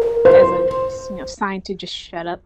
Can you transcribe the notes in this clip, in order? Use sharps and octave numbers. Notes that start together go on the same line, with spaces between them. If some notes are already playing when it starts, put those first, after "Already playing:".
Already playing: A#4
C5